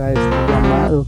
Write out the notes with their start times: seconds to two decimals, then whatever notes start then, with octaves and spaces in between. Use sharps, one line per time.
0.15 F3 A#3
0.31 F2 C4
0.48 G#2 G#3
0.64 F3 G3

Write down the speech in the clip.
a este llamado